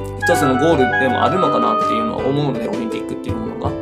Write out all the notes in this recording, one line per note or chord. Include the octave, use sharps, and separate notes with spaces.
G#5
F#5
E5
F#5
F#5
G#5
F#5
E5
D#5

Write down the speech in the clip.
一つのゴールでもあるのかなっていうのは思うのでオリンピックっていうのが。